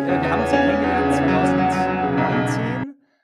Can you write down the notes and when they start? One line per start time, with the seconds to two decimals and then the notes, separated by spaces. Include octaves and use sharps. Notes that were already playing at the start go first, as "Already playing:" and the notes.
Already playing: C#3 C#4
0.08 E2
0.23 E2
0.39 C#4
0.53 C#4
0.68 C#4
0.84 E2
0.98 C#3
1.12 C#4
1.28 F#3
1.43 C#4
1.58 F#3
1.72 F#3
1.88 F#3
2.03 C#3
2.17 B1
2.32 B1
2.47 B1